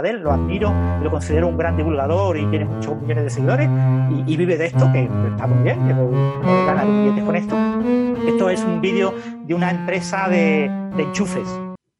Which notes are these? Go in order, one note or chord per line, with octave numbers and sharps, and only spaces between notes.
E2
F2
E2
F2
G2
G#2
A2
A#2
C3
C3
G#2
B2
C3
C#3
F#3
G#3
A3
B3
A#3
A3
A#3
F3
G3
F#3
F#3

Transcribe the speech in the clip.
de él, lo admiro y lo considero un gran divulgador y tiene muchos millones de seguidores y, vive de esto, que está muy bien, que poder ganar billetes con esto. Esto es un vídeo de una empresa de, enchufes.